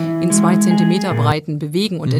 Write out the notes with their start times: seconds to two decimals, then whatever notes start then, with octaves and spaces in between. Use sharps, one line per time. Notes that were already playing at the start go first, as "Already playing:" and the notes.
Already playing: E3
0.30 G#3
0.71 G#4
1.11 A#2